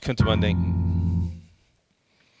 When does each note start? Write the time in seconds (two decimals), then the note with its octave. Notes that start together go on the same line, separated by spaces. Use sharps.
0.19 A1 F2 C3 F3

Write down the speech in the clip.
könnte man denken.